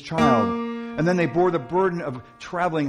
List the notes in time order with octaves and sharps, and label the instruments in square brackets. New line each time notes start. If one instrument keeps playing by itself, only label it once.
[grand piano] A#3 D6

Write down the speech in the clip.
child. And then they bore the burden of traveling